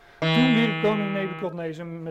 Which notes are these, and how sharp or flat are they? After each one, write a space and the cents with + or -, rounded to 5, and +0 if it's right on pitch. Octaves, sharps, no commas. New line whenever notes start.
E3 -45